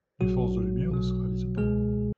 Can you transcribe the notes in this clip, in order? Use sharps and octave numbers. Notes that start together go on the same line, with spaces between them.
A#1 A#2 F#3 F#4
B1 B2 F#3
C#2 B2 G#3 G#4